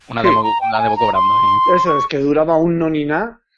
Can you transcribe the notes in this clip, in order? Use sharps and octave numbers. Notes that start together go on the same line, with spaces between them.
C6
A#5
G5
A#5
G#5
A#5
C6
C#6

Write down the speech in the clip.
Una sí. demo, una demo cobrando. eh. Eso es, que duraba un no ni nada.